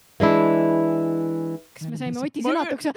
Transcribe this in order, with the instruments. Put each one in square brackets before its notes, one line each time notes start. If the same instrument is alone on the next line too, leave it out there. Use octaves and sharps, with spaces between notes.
[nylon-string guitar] E3 G#3 D4 E4